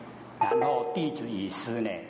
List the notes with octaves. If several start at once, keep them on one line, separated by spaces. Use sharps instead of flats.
A5
A#4
F#5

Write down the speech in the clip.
然后弟子与师呢